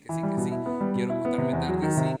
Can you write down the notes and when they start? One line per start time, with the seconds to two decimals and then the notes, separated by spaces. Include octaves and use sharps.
0.09 E3
0.23 G3
0.37 B2
0.52 E4
0.66 B3
0.81 G3
0.95 B2
1.10 E4
1.25 B3
1.38 C3
1.53 E2
1.68 F#3
1.82 D#3
1.97 C3